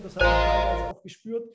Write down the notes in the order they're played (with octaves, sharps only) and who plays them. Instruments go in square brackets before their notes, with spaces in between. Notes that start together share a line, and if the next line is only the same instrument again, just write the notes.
[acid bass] A1 [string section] F4 A#4 [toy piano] C5 [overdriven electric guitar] D#5 G#5